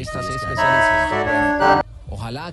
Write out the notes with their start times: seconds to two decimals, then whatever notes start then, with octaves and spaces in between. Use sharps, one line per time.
0.07 D#5
0.57 D#4 C#5 E5 B5
1.11 F#4 A4 D5 E5
1.26 D4 C#5
1.60 F2 D3 G3 D#4 G4 F#6